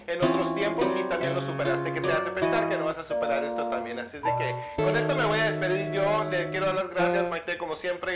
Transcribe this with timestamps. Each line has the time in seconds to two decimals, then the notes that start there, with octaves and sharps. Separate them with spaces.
0.22 E3 C4 C#4 F4
0.81 F#3 G3 C4
1.21 C#3 E5
1.65 F4
2.03 F#3 D5
2.42 E3 F#4 D#5
3.11 A#3 F4 D5
4.23 B2 D5 A5 B5
4.78 D#3 F#4 A4 C#5 E5
6.99 F3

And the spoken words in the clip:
en otros tiempos y también lo superaste, que te hace pensar que no vas a superar esto también. Así es de que con esto me voy a despedir. Yo le quiero dar las gracias, Maite, como siempre.